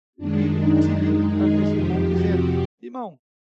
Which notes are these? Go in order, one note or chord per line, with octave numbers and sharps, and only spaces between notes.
F#2 D#3 G#3 D4
D#4
F#2 D#3 G#3
G#4
F2 C3 F3 G4
F#4